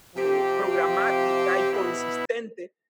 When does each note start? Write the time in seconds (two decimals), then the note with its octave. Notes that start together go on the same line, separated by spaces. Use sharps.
0.14 C3 F3 C4 G4
1.69 B2 B3 E4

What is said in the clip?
eh, programática y consistente,